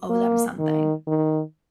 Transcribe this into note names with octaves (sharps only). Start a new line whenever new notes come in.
A#3
D#3
D#3